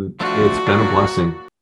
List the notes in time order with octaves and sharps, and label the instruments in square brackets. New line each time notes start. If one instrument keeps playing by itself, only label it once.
[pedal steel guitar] F3 A3 D4 F4 [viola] F#4
[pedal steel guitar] F#3 A#3 D4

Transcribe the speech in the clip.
it's been a blessing.